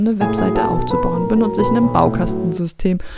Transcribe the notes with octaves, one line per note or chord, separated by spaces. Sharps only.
A2 G#4 G#5
G#4 G#5
F#3
A4 A5
B1
A4 A5
B1 B4 B5
A2 A#4 A#5
F#3 A#4 A#5
B1 B4 B5
B1
A2
F#3